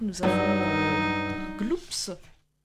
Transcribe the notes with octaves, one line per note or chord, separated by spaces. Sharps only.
G2 F#3 D#4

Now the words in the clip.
Nous avons euh, Gloops